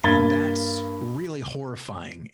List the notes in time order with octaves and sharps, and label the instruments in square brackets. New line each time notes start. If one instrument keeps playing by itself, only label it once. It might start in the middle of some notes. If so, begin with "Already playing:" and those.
[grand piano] G2 A#3 B5 G#6 A6 G7